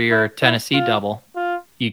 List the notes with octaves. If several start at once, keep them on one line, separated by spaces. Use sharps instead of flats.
E4
E4
F4
F4